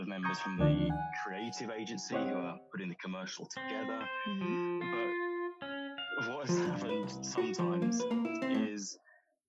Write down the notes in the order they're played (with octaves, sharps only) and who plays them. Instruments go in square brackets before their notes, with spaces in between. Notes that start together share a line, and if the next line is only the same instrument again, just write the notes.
[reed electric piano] A#5 C#6 D#6 G6 G#6
D2 D#3 F3 D4 D5
F#5 G#5
C4 G4 C#5 D#5 F#5
[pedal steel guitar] C4
C5
F3
F4
C#4
F5
[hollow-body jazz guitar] F3
G2
B4
C2
F#4
F3
A#3
B4
A#3
E4
C4
A2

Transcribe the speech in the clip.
of members from the creative agency who are putting the commercial together. Mhm. But what has happened sometimes is